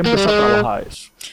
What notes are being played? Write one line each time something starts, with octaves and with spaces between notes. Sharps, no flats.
A#3
G3
G#3